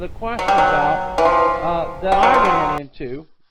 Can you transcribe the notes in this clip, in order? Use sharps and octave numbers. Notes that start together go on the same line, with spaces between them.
F#3
G3
F#3
E3
F3
G3
F#3
F3
F#3